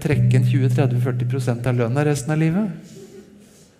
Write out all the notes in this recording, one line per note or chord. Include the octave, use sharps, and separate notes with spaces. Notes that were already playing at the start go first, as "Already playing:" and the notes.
B2 G3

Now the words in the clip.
trekke en 20-30-40 av lønna resten av livet?